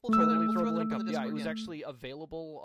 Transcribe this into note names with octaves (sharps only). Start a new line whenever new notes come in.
A3 E6